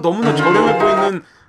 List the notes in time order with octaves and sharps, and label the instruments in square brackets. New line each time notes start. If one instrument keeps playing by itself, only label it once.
[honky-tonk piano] D3 D#3 [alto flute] C#4
[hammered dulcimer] F4 C5
[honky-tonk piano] D#4 G4 G#4 [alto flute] B4
[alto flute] A#4 [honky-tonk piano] F5
[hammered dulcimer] D#4 [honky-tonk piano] F#4 [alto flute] E5
[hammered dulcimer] F3 [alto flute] G5